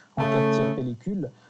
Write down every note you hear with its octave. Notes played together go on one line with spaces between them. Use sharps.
C#3 A3